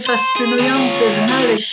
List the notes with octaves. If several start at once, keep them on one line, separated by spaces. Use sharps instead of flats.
C5
G#4
D#2 G#4
F4 C#5
D#2
E3 F#3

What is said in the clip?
fascynujące znaleźć